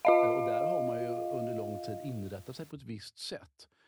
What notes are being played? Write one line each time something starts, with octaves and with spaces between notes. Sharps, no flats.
F4 D#5 F5